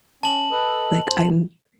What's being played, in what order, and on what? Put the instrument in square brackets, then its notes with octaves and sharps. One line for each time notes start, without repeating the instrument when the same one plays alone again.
[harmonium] C#4 [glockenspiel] A5 F#7
[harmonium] A4 B4 D#5
F2 C5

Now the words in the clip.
Like i'm